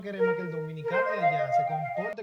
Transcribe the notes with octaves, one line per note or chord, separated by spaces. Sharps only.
A#4
A#4
C5
D#5
F5
D#5
F5
G5
F5
D#5